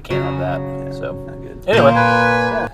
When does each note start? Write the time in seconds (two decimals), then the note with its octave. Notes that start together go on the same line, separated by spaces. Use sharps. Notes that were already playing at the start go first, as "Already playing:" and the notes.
0.10 C#3 F#3
1.73 A#2 A#3 C5
1.96 B4 G#5